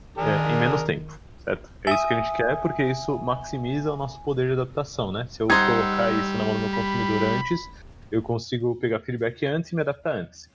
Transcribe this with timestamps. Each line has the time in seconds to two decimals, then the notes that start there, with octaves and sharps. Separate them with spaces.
0.18 D#3 D4 G#4 A#4
1.87 E5 G#5 D#6
5.50 G3 D#4 C5 F#5 E6 G#6
6.73 B5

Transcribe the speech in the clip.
é, em menos tempo certo? É isso que a gente quer, porque isso maximiza o nosso poder de adaptação, né? Se eu colocar isso na mão do meu consumidor antes, eu consigo pegar feedback antes e me adaptar antes.